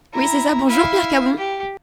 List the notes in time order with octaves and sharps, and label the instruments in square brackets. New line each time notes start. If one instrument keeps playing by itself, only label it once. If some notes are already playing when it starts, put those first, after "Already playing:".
[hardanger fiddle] E4 A#5
E4 F5
G4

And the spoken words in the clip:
Oui, c'est ça. Bonjour Pierre Cabon.